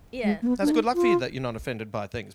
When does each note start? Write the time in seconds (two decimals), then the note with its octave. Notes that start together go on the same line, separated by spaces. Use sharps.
0.23 G#3
0.42 A#3
0.47 B3
0.62 D4
0.71 D#4
0.95 F4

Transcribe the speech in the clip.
Yeah, That's good luck for you that you're not offended by things.